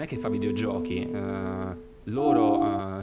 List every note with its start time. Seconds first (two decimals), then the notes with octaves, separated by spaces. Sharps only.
0.13 B3 A4
2.18 D4 E4 G4 F5 F#5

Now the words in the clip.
è che fa videogiochi uh, loro uh,